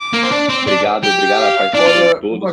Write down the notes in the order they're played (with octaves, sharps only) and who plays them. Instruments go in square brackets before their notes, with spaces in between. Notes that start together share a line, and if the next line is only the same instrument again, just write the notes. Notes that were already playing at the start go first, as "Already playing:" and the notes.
Already playing: [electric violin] D6
[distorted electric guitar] A#3
C4
D4
C4
D4
[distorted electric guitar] G4 [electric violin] G5
[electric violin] F5
[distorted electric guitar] D4 [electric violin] D5
[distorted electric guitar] F4